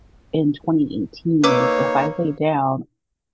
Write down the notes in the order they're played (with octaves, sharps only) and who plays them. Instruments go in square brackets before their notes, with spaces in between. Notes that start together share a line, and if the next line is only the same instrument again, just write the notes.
[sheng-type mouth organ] A#3 D#4 C#5 [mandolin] B4 D6 E6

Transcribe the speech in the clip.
in 2018 is if I lay down,